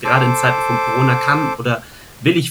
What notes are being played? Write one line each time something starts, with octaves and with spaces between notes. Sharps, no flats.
A4 C5 D6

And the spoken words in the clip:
gerade in Zeiten von Corona kann oder will ich